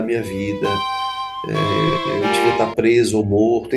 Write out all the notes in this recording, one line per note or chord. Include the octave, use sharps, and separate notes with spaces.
B4
G5 C6
E4 C5 C#6
G3 F4 A#4 G#5